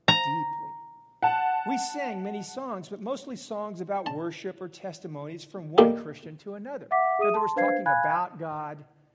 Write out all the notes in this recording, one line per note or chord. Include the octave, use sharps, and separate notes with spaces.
A#5
F#5 A5
A5
D#3 G3 A#3 G4 A4
E5 F#5 D6 B6
G#4 E5 D#6 D#7
A5 C6
D4 B4 C5 F5 G#6 C7
F5 G#5 B5 F#6 G#6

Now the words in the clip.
deeply. We sang many songs, but mostly songs about worship or testimonies from one Christian to another. In other words, talking about God